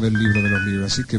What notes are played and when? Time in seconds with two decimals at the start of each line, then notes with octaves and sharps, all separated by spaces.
0.15 G6
0.25 A6
0.35 D#7
0.45 G#6
0.55 F#6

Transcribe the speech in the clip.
del libro de los libros. Así que